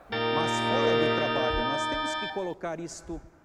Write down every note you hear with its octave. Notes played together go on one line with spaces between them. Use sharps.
A#2 D#4 G4 A#4 G5 A6